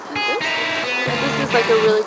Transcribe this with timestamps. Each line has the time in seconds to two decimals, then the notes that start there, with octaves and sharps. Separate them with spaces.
0.16 G#4
0.42 D#4 E4
0.84 B3
1.07 D2 F4
1.50 E3 G3